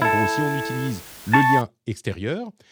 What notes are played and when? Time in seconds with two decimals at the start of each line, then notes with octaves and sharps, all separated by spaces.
0.02 E4 A4
1.33 A5 C#6